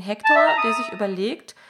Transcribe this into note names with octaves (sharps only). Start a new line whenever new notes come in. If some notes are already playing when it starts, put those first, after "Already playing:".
A5
E5
A#5
D#6